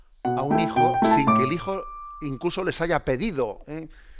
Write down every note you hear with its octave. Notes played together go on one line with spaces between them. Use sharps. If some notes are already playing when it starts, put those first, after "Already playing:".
B2 F#5
A3 E4 G5
B2 G5
G5
A3 E4
A5
A2 D6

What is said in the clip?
a un hijo sin que el hijo incluso les haya pedido ¿eh?